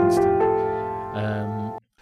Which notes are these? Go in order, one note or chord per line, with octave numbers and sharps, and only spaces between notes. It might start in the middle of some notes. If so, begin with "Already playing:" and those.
Already playing: A2 F3 F4 G4
G4
A4